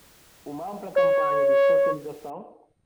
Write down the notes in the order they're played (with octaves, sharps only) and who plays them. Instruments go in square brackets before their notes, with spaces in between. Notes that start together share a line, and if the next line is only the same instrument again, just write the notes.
[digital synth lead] C#5